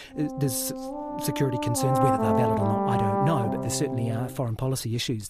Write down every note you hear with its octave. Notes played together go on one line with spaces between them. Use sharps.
C4
D4
C4
A3
G3
C3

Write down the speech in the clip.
uh, there's security concerns. Whether they're valid or not, I don't know, but there certainly are foreign policy issues